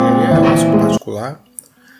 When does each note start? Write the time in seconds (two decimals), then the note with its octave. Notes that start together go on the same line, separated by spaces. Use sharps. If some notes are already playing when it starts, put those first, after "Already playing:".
Already playing: A#2 G#3 C4
0.31 E3
0.73 G#3